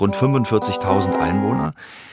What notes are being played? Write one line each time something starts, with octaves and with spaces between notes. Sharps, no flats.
G3
B3
B3 C4 F#4 A#4
G#4 A#4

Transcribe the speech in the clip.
rund 45.000 Einwohner.